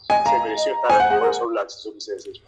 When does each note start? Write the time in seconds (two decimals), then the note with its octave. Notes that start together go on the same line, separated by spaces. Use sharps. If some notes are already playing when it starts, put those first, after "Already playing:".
0.10 D#5 G#5
0.26 F5 A#5
0.58 D#5
0.90 C5 G#5
1.00 F#5
1.10 G#4 F#5
1.22 A#4